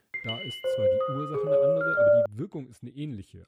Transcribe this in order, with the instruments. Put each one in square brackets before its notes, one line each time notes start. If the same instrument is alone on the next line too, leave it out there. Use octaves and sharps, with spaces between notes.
[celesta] C7
F#7
C5
D#6
G#4
C#5
F6
D5